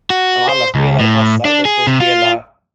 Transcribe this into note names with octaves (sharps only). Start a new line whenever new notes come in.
F#4
C5
C#2
A2
D4
G#4
C3
F4